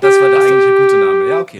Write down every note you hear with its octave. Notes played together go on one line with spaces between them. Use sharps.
G4